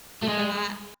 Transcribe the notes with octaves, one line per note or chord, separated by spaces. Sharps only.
A3
G#3